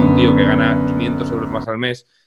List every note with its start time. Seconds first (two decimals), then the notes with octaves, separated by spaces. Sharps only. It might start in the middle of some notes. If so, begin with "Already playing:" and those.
Already playing: F#2 D3 B3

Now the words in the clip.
un tío que gana 500 euros más al mes.